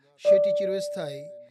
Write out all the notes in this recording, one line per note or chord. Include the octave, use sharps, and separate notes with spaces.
D5